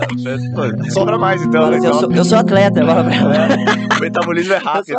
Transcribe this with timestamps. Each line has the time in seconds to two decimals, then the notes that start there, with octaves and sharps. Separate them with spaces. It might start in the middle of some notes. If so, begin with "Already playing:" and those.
Already playing: B2
0.12 B3
0.34 B2
0.56 G#3
0.78 D#3
1.00 F4
1.22 D#3
1.44 A#3
1.66 F#4
1.88 B3
2.10 F3
2.32 G#3
2.54 A#2
2.76 B3
2.98 A#2
3.20 G#3